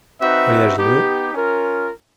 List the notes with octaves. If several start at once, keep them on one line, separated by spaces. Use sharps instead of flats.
C4 D#4 F#4 B4 E5
B3 D#4 G4
C#4 F4 A#4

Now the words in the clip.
Oléagineux.